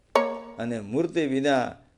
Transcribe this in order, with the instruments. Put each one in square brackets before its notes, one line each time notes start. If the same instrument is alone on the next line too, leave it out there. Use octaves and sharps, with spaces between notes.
[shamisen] A#3 C#5